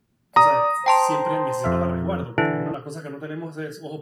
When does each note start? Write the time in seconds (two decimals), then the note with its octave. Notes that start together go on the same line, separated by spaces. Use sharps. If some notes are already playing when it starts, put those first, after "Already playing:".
0.36 D5 A#5 D#6
0.86 C5 G5 A5 C6
1.64 F2 E5 F5
2.38 D3 E3 E4 A4